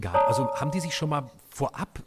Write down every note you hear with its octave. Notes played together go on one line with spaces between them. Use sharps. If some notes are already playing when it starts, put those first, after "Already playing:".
C#5 D5 A5 A#5 D#6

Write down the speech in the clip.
gab. Also haben die sich schon mal vorab